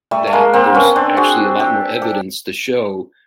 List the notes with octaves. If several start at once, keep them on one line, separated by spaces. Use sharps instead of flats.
G3 A3
A3
G#3 A#3
A#3 C4
B3 C#4
C4 D4
F#4 G#4
G4 A4
G4 A4